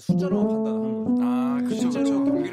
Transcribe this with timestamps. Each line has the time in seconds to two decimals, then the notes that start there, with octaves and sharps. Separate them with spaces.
0.09 F3
0.20 F#3
0.31 G#3
0.42 A3
1.06 B3
1.70 A3
1.79 B3
1.95 C#4
2.27 D4
2.35 F4